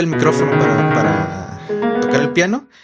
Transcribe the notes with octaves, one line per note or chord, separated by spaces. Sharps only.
B2
C#3
C#3
D#3
D#3
D#3
D#3
E3
G#3
A#3
B3
B3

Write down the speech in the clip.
el micrófono para, para tocar el piano